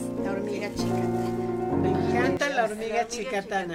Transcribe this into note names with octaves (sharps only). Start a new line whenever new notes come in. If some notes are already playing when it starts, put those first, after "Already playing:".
Already playing: A#1 A#2 F3 C4
A#3 C#4
A#1 A#2 F3 F4
F#4
F4
F#4
F4
F#4
F4
F#4
F#1 F#2 D#3 F4
F#4
F4
F#4
C#4 F4